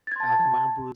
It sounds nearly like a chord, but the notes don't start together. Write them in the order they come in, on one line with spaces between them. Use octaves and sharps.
A6 G#6 C6 A5